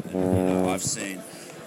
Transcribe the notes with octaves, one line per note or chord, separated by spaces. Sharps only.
F#2